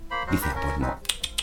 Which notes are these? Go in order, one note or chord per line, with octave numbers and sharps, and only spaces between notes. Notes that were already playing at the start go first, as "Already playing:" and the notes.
A#3 C5 B5
F#3 G#3 F#4 C5
G4 A#4 B4
C#4 A#4
C4 C#4 D#4 B4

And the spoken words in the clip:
Dice, ah, pues no.